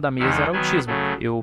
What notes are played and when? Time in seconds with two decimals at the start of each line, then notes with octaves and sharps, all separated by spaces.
0.19 E2 D#3 G#3 D#4 E5
0.52 D#3 F#3 B3 G#5
0.87 C#3 F#3 A3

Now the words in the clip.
da mesa era autismo. Eu